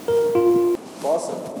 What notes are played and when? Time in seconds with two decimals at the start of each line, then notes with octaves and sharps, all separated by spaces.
0.08 A#4
0.35 F4